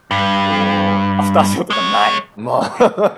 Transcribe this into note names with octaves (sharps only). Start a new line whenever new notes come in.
G2
G#3 C#5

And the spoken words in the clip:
アフターショーとかない。まあ、